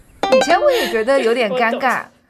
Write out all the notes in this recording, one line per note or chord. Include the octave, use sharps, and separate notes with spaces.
G4
C5
G5
F4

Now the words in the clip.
以前我也觉得有点 尴尬，